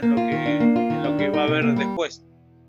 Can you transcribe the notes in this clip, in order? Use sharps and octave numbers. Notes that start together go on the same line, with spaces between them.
A#3
F4
D#3
D4
A#3
F4
D#3
D4
G3
D#4
C3
A#3
G3